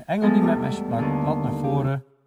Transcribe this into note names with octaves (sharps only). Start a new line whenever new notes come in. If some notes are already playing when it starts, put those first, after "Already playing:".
F3 G#3 A3 B3 G#4 A4
E2 G3
E4
D#2 D3
G4